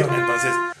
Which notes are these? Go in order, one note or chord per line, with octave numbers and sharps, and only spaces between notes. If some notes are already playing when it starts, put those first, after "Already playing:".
F4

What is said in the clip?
decir. Entonces,